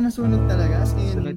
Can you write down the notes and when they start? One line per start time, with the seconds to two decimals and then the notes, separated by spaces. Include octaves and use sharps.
0.20 C#2 A2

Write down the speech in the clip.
Nasunog talaga? As in, Sunog